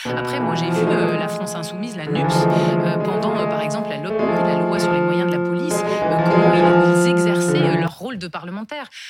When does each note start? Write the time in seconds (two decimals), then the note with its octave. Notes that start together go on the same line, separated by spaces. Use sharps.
0.05 B2
0.39 E3
0.64 F3
0.76 A3
0.87 G#3
0.99 G#3
2.07 D3
2.15 E3
2.24 F3
2.31 G#3
2.41 A3
2.52 G#3
2.65 G#3
3.00 G#3
3.12 A3
3.23 G#3
3.35 G#3
4.10 A3
4.19 G#3
4.29 F3
4.77 F3
5.71 G#3
5.87 G#3
6.02 E3
6.19 F3
6.30 G#3
6.42 G#3
6.53 F3
6.59 E3
6.65 F3
7.48 D3
7.60 E3